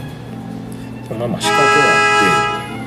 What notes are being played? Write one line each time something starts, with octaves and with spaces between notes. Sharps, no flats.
E4 G#4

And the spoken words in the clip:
だ、まあまあ仕掛けはあって